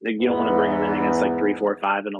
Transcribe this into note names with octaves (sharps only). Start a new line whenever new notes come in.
E2 G#2 E3 B3